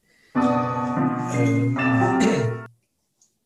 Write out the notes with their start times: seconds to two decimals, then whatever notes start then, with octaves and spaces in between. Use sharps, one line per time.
0.35 F#1 B2 B3 D5 A5 D#6
0.97 B2 F3
1.33 C#3 C7
1.76 B1 F2 C4 D6 A6 E7
2.00 F#3 C4 F4 G4
2.22 A3 A#4